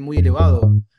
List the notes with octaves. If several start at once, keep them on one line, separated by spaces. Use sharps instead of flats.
F2
F2
G#2